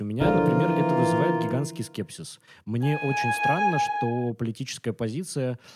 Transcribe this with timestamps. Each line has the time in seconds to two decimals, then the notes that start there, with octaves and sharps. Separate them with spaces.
0.21 D3 E3 F3 A#3 F4
2.85 G#5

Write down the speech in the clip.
У меня, например, это вызывает гигантский скепсис. Мне очень странно, что политическая позиция